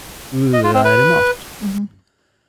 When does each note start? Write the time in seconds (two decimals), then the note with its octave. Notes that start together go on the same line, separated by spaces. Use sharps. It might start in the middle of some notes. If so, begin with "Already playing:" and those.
0.53 D#5
0.64 F4
0.74 C4
0.84 B4